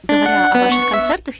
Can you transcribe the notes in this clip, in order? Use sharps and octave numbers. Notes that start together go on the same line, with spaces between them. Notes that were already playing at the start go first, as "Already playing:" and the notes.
D4
F#5
B3
C#6
E5